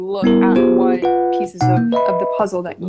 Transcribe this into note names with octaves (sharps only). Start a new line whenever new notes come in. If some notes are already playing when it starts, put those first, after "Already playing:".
G3 B3 E4 A#4
B3 F4 G4 G#4 C5
F4 B4 F#5
B2 D#4 F#5
A#3
B4 D#5 E5 B5